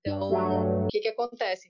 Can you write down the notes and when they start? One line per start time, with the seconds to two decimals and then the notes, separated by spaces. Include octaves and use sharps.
0.06 G2
0.30 F#3 A3
0.53 G2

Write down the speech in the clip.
Então, o que que acontece?